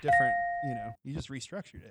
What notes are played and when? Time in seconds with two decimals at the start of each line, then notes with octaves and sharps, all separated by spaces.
0.08 F5 A#6